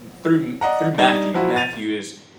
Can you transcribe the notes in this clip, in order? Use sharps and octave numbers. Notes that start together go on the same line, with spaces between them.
D5 D#5 F#5 A#5
G3 D4 D#4
F3 F#3 E4 F#4
A6 D#7 F7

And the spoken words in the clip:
through through Matthew, Matthew is